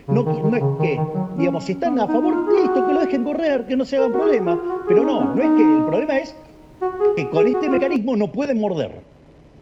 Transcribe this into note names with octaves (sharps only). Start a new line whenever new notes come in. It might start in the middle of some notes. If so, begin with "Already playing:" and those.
C#3
D#3
D#3
C#3
D#3
D#3
F#3
C#4
B3
D#4
D#4
F4
G#4
F#4
A#4
F#4
G#4
F4
F#4
G#4
C#4
D#4
B3
C#4
D#4
F#4
G#4
G#4
F#4
F#4
F4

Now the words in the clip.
No, no es que, digamos, si están a favor, listo, que lo dejen correr, que no se hagan problema. Pero no, no es que, el problema es que con este mecanismo no pueden morder.